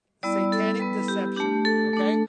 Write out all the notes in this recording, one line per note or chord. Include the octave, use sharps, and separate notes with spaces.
G3 B3 E4 D5
A4
G3 B3 E4 B4
G4
A3 D4 G4
A4
A3 D4